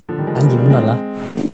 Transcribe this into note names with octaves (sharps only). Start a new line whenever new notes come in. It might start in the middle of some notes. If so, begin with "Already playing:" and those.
D3 F3
D#3 G3
F3 G#3
G3 A#3
G#3 C4
A#3 D4
G#3 C4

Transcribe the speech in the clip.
Anjing bener lah.